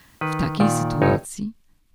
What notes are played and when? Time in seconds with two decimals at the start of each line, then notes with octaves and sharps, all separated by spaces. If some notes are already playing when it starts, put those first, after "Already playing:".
0.21 D#3 B4
0.60 A#2 D#3 D5
1.02 G1 G2 D#4 C#5